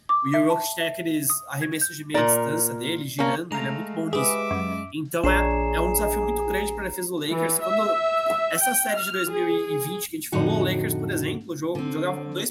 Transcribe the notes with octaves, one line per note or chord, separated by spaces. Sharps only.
D6
E5
A5
E5
D#6
G#6
G6
A#2 A#4 D5
A#3 C#4
G#3 A3 F5 A#5
G4 G#4 B4 E5 D6
F#2
A#1 D4 G#4 C#5 A#5 C7 E7
E3
E5
G5
F6
G#4
F2 A2 D3 D#4 F#4 F#5
D3 C4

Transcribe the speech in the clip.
O Jokic tem aqueles arremessos de meia distância dele, girando, ele é muito bom nisso. Então é, é um desafio muito grande para a defesa do Lakers. Quando essa série de 2020 que a gente falou, o Lakers, por exemplo, jogava com dois